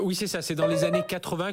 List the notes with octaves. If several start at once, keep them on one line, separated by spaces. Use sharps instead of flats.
D5
C#5
D5
D#5